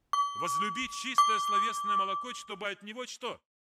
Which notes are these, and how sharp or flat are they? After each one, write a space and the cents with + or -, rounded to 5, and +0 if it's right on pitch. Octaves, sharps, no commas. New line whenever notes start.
D6 -45
D6 -15